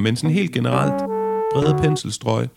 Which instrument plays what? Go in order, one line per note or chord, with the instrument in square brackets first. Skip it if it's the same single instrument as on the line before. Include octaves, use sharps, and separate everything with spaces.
[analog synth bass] B2
[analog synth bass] G3 [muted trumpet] C#4
[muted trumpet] A4
[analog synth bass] D3 [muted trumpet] F#4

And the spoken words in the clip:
Men sådan helt generelt, brede penselstrøg.